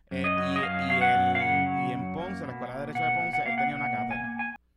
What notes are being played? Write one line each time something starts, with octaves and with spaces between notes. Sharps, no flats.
F#2
D#5
F#3
D#5
F#2 F5
F#3 F5
F#5
F#2
F5
C#3 F#5
F#3
F#2
A#3
B2
A#3
B2 F#5
B2
F#5
A#3 F5
F#5
B2 F#5
A#3
G#5
A#3
G#5